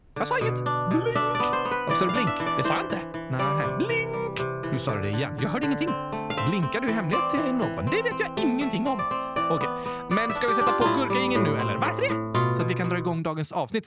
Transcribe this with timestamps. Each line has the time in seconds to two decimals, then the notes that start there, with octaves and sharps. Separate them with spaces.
0.16 D3
0.41 B2
0.66 D4
0.91 B2
1.15 D4 E5
1.35 D5
1.40 B3
1.53 C5
1.65 B3
1.71 B4
1.89 E3 D5
2.09 F5
2.15 D4
2.27 E5
2.40 E3
2.46 D5
2.65 E3 C5
2.90 E3
3.14 E3
3.39 G3 D5
3.64 C3
3.89 E3
4.14 G3
4.39 C3
4.63 E3
4.89 D3
5.13 D3
5.38 D3
5.63 D3
5.87 C4
6.12 A3
6.30 F5
6.37 C4 E5
6.63 C4
6.88 E3
7.12 C4 D5
7.37 E3
7.62 E3
7.87 C4
8.11 C4
8.37 A3
8.61 A3 E5
8.86 C4
8.99 D5
9.11 C4
9.36 E3 D5
9.61 B3
9.86 B3
10.11 B3 D5
10.30 E5
10.35 D4
10.48 G4
10.61 D4
10.66 F4
10.81 A2 E4 F4
11.10 G3
11.35 A2
11.59 C4
11.84 A2
12.10 A2
12.34 B2 F4
12.60 B2
12.84 B2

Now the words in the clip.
Jag sa inget. Blink! Varför sa du blink? Det sa jag inte. Nej, blink! Nu sa du det igen. Jag hörde ingenting. Blinkar du i hemlighet till någon? Det vet jag ingenting om. Okej, men ska vi sätta på gurkagingen nu eller? Varför det? Så att vi kan dra igång dagens avsnitt.